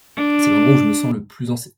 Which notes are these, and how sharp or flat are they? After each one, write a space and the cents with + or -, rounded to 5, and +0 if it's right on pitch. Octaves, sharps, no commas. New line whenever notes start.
D4 +0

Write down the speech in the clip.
c'est l'endroit où je me sens le plus en,